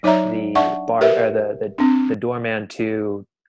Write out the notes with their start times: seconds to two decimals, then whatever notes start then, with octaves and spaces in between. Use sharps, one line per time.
0.03 F#3 D#4 C#5 D5 E5 A#5
0.55 D4 D5 E5 F#5 A5 C#6
1.01 G4 A#4 B4 E5
1.78 C4 D4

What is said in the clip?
the bar or the the, the doorman to